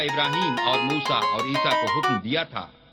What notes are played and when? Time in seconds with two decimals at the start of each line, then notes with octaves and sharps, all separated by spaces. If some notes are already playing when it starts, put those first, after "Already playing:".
0.08 G#4 A#5
0.24 B4
0.33 A#5
0.41 G#4
0.57 F4 A#5
0.73 G#4
0.90 G#4
1.05 G#4 C6
1.22 C#5 C6
1.39 C#5 C#6
1.54 D#4 C6
1.71 D#4 B5
1.87 A#4 C6
2.03 F#4 D6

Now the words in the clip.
ابراہیم اور موسا اور عیسیٰ کو حکم دیا تھا،